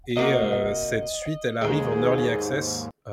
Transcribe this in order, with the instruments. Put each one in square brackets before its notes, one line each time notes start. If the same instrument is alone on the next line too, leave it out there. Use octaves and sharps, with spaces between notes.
[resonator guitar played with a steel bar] C3 A#3 F#4 [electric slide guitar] D#5
[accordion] D#2 G#2 [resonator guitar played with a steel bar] D#3 G#3 [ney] G#4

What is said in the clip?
Et cette suite, elle arrive en early access